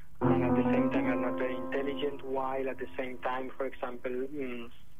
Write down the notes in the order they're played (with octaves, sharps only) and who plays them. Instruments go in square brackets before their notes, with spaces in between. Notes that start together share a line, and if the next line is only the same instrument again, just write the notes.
[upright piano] F2 C3 F3 [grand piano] B3
[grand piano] B3
B3
C4
C#4
C4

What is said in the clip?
and at the same time are not very intelligent. While at the same time, for example, mm,